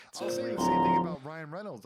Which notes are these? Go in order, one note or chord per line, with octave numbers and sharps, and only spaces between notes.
A#2 C5
D1 F3 A#5 C6